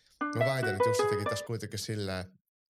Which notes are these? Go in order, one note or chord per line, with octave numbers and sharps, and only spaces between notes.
D4
E5
F#4
B4
G#4
D5